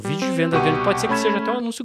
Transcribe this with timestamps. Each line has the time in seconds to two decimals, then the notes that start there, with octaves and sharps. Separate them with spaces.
0.05 G3
0.22 C4
0.52 C2 B2 G4 F#5 C#6 D#7
1.09 A3 C#4 B5 G#6 E7